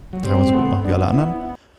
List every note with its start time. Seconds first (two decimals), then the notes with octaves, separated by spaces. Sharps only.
0.13 F#3
0.24 G3 C4
0.45 G3
0.54 A3 B3
0.84 B3 D4
1.14 E4